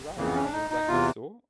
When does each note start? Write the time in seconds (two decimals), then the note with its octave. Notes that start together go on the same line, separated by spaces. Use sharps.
0.17 F2 C#3 E3 A#3
0.26 B3
0.35 C#4
0.44 D4
0.53 D#4
0.70 D#4
0.88 E2 C3 E3 F4